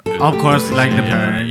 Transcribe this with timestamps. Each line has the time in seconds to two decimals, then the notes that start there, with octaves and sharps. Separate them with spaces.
0.06 A4
0.19 G#4
0.32 A3 G4
0.51 A3 B4
0.71 A2 C5
0.91 A2 C5
1.11 F#3 C5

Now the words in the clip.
Of course, like the parents.